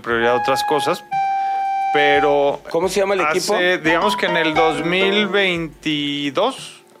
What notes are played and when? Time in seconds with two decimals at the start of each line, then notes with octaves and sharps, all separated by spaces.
0.22 G#5
1.12 G5
3.85 E4 B4 A5
4.02 B5
4.28 D#5 A#5
4.55 C5 E5 F#5 G5
4.74 D#4 B4
5.00 F4 A#4 D5